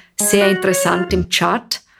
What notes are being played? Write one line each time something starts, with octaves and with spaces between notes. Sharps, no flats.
G#3
F#4
C#5
F4
D#2